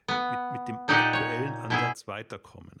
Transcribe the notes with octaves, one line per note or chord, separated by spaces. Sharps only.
B3
A#2 D#4 G4 D5 D#5 F#5
C#5
B2 E4 G#4